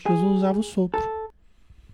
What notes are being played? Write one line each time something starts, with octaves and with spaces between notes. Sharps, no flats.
G#4
A4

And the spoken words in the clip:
Jesus usava o sopro,